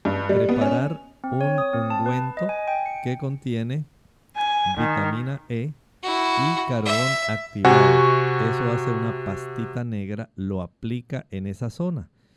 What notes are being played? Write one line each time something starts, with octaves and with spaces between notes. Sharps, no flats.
G2
G3
B3
C#4
C4
C#5
D#6
C4
A5
B4
D#5
G#5
G5
C#7
G#5
D#3
E4 F#4
E5
C3 F#4 F#5 G#5 C#6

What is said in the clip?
preparar un ungüento que contiene vitamina E y carbón activado. Eso hace una pastita negra, lo aplica en esa zona